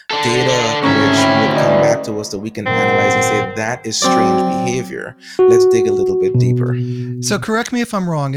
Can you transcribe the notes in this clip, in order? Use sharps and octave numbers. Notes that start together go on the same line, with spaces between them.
D4 A4
D3 D4
G#1 D2 A2 C3 C#4 E5 A#5 C#6
G5 B5 F6
F#2 D3 E3 D5 D#5 A#5
G#1 A#2 F#3 C4
F#3 C4 D5
F#4
B2